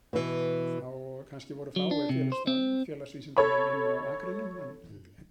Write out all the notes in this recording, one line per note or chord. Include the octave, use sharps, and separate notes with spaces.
B2 E3
F#3
D4
C3
C5
C4
A4 C#5 B5